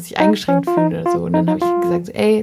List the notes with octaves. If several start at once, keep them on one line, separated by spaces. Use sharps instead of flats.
D#4
C#4
F4
D#4
F4
D#4
D#4
F4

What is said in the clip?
sich eingeschränkt fühlen oder so. Und dann habe ich gesagt, so, ey,